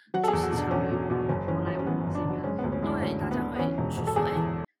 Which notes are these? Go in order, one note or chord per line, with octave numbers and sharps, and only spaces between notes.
F#3 F#5
A4
G#4
E2
F#4
B2 D4
E2 C#4
B2
B2
F#1 C#4
E3 C#4
F#2 C#4
C#4
E3 B3
C#4
F#1
D4
F#1 F#4
G#3 C#4
D2 B3
C#4
G#3 D4 E4
D2 C#4
D2
B3
D3
B3
E3 C#4
E1
E1
A4
E2 G#4
E3